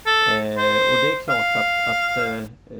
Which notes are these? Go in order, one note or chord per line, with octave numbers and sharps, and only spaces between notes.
A4
C5
F5